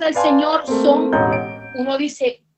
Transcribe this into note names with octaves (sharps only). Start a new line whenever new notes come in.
B4 D5 F5 G#5 A5 C6
A3 A#3 C4
E1 A1 D#5 A#5 G6
D7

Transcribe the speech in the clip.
del Señor son, uno dice,